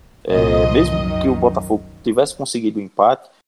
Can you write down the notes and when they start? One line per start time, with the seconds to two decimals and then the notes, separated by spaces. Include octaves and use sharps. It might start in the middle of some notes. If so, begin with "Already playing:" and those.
0.30 C2 A#2 F3 D#5
0.91 F#2 D#3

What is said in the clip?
é, mesmo que o Botafogo tivesse conseguido o empate,